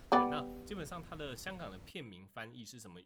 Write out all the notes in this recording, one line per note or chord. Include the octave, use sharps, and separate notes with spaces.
G3 B3 D5